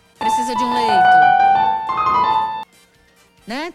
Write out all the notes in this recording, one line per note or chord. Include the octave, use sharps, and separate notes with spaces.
A5
B5
A5
F#5
F#5
G5
G5
A5
C6
D#6
C6
B5
A5